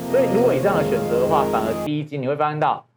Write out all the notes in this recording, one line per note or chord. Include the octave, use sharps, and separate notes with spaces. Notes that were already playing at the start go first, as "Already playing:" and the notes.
Already playing: F2 C3 F3 A#3
D#5
D#5
C5
F2 D#3 G#3 C#5
F5
F5
C5
A#4
G#4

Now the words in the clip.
所以如果以这样的选择的话，反而第一金你会发现到。